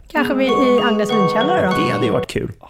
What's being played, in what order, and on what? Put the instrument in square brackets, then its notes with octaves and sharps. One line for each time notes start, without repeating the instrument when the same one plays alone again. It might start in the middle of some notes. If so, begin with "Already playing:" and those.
[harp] B3 [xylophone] G#4
[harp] G#3
[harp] G#3 [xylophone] B4 F#5 C#6
[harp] G#3
[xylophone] G#4
[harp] D#3 [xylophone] B4 F#5 C#6
[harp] F#3 [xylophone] B4
[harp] G#3 [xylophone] F#5 C#6 F#6
[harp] F#3 [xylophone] B4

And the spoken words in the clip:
Kanske vi i Agnes vinkällare då? Det hade ju varit kul.